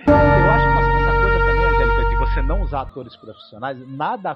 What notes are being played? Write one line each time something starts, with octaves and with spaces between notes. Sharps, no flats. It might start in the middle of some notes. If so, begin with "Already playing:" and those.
F#1 E3 D4 A#4